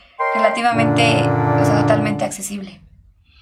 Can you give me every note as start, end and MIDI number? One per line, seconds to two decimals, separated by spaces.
0.20 0.56 70
0.20 0.56 73
0.20 0.56 75
0.20 0.56 79
0.20 0.56 84
0.72 2.30 42
0.72 2.30 46
0.72 2.30 50
0.72 2.30 51
0.72 2.30 61
0.72 2.30 62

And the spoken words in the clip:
relativamente, o sea, totalmente accesible?